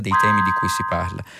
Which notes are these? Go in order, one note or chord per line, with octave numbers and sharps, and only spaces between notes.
A#5 C6 D#6 G6 G#6 B6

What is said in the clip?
dei temi di cui si parla.